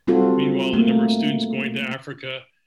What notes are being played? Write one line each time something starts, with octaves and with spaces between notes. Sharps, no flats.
G3 C4 F4 F#4 A4
A3 A#3